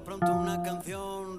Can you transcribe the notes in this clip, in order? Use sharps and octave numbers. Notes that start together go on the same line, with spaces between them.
F3